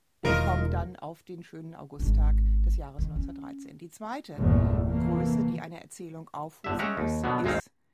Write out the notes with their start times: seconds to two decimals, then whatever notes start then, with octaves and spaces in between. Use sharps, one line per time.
0.25 E1 D#3 D#4 F4 A#4
1.99 G#1 D4
2.99 D#3
3.16 C#4
4.37 G1 E2 A#2 A3
4.85 C3 E3 A3 A#3
6.64 G1 D3 E5
6.79 G#3 C#4 G4 E5 F#5 A#5
6.97 D#2
7.24 B2 D3 F#3 B3
7.44 G#1 D2 G#3 C4 D#4 F5